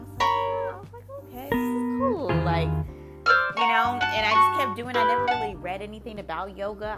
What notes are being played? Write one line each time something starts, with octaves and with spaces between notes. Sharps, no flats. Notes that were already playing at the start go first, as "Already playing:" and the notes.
A#4 C#5 B5
B3 A#4
E2 D#3 E3 F4 G#4
C5 D5 E6 F6
F#5 A#5 C#6
F#4 A5
F#4 A5 C#6
E4 G4 B4
F#5 A5